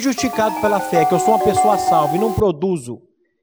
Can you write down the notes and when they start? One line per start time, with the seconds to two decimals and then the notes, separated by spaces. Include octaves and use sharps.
0.18 G#4 F5
0.33 D#4 A5
0.48 D#4 A#5
0.56 G#5
0.64 C5 A5
0.79 C5 G5
0.95 G#4 F#5
1.11 F#4
1.25 D4 F#5
1.41 F#4 D5
1.56 G#4 F#5
1.72 E4 G5
1.87 E4 F#5
2.03 C#4 G5
2.18 F#4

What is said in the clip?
justificado pela fé, que eu sou uma pessoa salva e não produzo